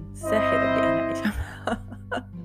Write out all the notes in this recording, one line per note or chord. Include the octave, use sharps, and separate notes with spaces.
C4 E4 C5 D#5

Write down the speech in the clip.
الساحرة اللي أنا عايشة